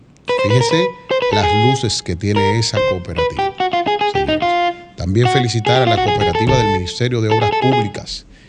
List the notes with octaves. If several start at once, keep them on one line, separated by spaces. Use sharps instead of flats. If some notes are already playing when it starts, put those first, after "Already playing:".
B4
C5
B4
A#4
B4
C5
B4
A4
G#4
A#4
C5
B4
G4
F#4
F4
G#4
G#4
G4
D#4
F4
F#4
G#4
G4
F4
F#4
G#4
G#4
A4
A4
A4
G#4
A4
G#4
G#4